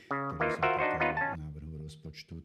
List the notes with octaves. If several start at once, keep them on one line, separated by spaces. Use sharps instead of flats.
C#3
E3 A#3 D#4 F4
F4 F#4 A#4 C5 E5 F#5
D4 D#4 F#4 C5
B3 D#4 F4 B4 C#5
C#4 A5